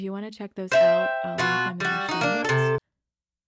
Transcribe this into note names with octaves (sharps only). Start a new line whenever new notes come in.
C5 E5 G5
B2 F4 F#4
G3 F#4
D#4 F#4
A#3 D4
C3 A4